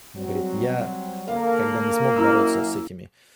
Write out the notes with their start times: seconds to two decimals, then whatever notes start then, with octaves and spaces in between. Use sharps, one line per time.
0.17 F#3 G3 C4
1.28 D3 A#3 A4 A#4 F5
2.16 F#2 E4 A#5 E6